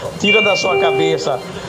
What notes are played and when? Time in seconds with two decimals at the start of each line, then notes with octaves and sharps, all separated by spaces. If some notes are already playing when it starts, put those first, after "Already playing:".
0.24 D7 F7
0.71 G4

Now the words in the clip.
tira da sua cabeça.